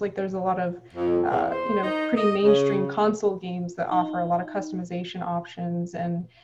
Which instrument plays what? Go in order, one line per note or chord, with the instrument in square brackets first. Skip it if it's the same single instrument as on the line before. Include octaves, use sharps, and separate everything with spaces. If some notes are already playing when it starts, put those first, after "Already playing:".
[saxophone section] F2
E2
C5
D#4
D#5
C#3
[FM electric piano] D#4